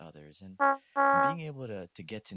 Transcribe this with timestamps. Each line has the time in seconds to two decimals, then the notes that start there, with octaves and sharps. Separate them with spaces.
0.60 C#4
0.97 C#4